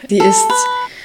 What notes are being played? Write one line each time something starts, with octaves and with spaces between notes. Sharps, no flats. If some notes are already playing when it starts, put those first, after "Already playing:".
A4
B4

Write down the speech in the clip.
Sie ist